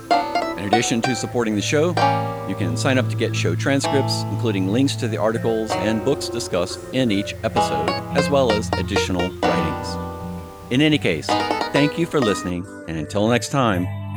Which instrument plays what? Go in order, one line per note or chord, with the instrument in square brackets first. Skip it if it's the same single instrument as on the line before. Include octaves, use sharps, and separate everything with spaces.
[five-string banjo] F#3 B3 D4 F5
F5
E5
F#5
G5
G3 A#3 C#4 G5
E3 A3
D#3 F#3
E3 G#3
C#5
C5
A#4
A#4
A#4
A#4
D#3 G3 B3 D4 B4
G#3 B3 D#4 B4
A#4
A4
A#4
B4
D#5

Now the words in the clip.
In addition to supporting the show, you can sign up to get show transcripts, including links to the articles and books discussed in each episode, as well as additional writings. In any case, thank you for listening, and until next time,